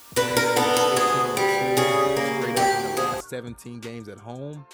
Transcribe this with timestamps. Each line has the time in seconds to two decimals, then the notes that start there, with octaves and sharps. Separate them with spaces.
0.16 D3 B4
0.37 A#4
0.56 B3 A4
0.77 A4
0.96 D2 G#4
1.37 G3
1.77 C#3 G#4
2.17 A#3
2.56 D2 G4
2.97 F3 G#4